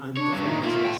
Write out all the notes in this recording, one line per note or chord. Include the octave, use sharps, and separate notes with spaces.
D4 C#5
G2 F#3
A2 D#3 D#4
A3 A#3 F4
G5 A5